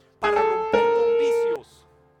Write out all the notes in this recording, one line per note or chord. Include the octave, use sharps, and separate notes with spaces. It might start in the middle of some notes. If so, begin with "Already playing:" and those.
G#4
A4
A#4